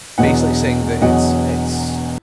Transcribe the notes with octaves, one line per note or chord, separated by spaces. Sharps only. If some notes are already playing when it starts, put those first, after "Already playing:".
E1 E2 B2 F#3 D#5 F#5
E1 E2 B2 F#3 D#5 F#5